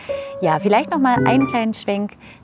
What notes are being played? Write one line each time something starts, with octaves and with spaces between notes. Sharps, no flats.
C#5
D5
G3
G3
D2 C3 B4
D6 D7